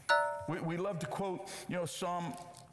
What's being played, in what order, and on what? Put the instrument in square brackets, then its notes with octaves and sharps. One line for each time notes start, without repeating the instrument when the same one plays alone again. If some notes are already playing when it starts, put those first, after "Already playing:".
[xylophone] D5 E5 A#5 E6 F#6